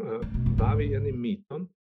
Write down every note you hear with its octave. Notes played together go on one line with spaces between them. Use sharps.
D3
B2
F2
G#2